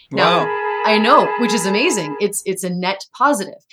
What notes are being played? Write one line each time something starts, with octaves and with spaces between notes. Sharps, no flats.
G#4 A#4 A5 B5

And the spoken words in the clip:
Wow. Now, I know, which is amazing. It's it's a net positive.